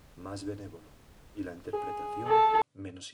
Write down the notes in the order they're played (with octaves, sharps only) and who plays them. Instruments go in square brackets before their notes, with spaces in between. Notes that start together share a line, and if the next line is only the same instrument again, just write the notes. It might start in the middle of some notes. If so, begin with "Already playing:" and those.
[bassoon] G#4
[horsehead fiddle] A4